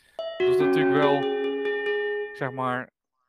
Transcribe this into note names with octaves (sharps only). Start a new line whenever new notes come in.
E5
F#4
C#4
C#4
G#4
G#4
G#4
G#4
G#4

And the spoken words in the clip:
Dat was natuurlijk wel, zeg maar,